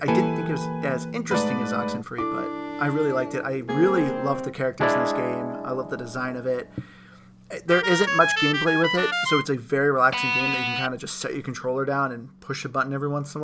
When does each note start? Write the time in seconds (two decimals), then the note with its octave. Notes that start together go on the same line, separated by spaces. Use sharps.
0.08 E3 A#3 G4 A4 B4 G#5
1.31 G#2 A3 D#4 B4 D5
2.18 D4 E4 A4 D6
3.69 D#3 G3 A#3 C4 G#4 A#4 G#6
4.80 G#3 D4 E4 G#4 D5
7.69 G4
7.83 A#4
8.07 C#5
8.20 G#5
8.37 A4
8.54 G4
8.66 G#5
8.84 B5
8.97 D4
9.12 F5
9.26 C6
10.13 F#5 B5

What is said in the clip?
I didn't think it was as interesting as Oxenfree, but I really liked it. I really loved the characters in this game. I love the design of it there isn't much gameplay with it, so it's a very relaxing game that you can kind of just set your controller down and push a button every once in a